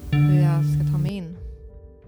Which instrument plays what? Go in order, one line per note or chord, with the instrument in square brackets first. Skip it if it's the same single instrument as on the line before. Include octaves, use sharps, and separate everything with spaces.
[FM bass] D3